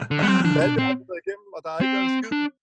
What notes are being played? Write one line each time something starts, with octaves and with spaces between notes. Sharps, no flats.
D3
B3
C4
D4
D4
C4
C4
D4